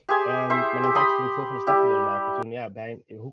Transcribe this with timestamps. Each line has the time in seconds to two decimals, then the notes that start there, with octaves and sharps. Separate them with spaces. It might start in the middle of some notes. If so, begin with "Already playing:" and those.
0.09 G4 G#4 C5 G#5
0.50 E4 C5 E5
0.83 G4
0.95 B5 C6 D#6
1.67 G3 E4 G4